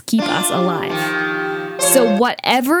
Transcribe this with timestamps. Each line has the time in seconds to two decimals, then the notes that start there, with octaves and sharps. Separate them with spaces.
0.19 D4 F4
0.55 G4
0.89 D#3 F3
1.79 F3 C5 C#5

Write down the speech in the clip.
keep us alive. So, whatever